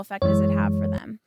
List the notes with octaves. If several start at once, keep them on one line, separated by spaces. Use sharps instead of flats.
F#2 E3 G#3 C#5